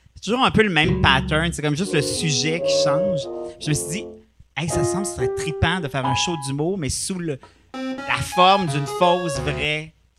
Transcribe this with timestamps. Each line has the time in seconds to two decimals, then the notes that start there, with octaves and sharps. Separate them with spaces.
0.84 C#2 A#2 F#3 G3
1.83 D4 F#4 A4 A#4 C5
2.15 B3 G#4
2.57 G2 D#3 B4 C#5
3.21 E2 F4 A#4 D#5
3.60 F2 A3
4.68 F4 D#5 G#5
5.20 G4
6.04 G#5 B5 G7
7.74 C4
7.98 C#4
8.32 G#5
8.67 C#3
8.88 G#4
9.02 C#5
9.35 D2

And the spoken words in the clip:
toujours un peu le même pattern. C'est comme juste le sujet qui change. Je me suis dit, ça semble ce serait trippant de faire un show d'humour, mais sous la forme d'une fausse vraie